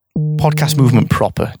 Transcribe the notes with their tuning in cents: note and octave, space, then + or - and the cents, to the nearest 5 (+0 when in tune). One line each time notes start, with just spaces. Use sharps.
D#3 -40